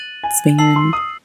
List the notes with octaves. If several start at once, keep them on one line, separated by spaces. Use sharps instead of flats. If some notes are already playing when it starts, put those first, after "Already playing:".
Already playing: F#6 A6 D#7 F#7
G#5
A5 E6 C7 F#7
C6
D#6